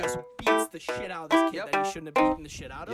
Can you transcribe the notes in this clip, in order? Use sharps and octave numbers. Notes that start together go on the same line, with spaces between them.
B2
A3 E4 G4
B2
A3 E4 G4
G3
C4 D#4